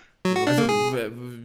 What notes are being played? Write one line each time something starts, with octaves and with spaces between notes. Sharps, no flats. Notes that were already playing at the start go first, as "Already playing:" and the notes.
F#3
F#4
D4
A#3
G#4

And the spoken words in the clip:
Ja Also, w-